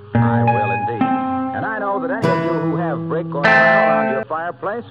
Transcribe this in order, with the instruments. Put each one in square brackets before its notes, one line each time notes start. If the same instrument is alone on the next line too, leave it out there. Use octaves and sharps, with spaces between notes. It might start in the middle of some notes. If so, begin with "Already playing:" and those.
[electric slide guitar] A#2
G#5
C4
[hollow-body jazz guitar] E3 B4
[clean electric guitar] A3 C4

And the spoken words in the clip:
I will indeed. And I know that any of you who have brick or tile around your fireplace